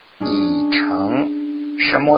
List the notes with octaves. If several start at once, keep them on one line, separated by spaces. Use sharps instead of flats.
C#4 D4 G#4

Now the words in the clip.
已成什么？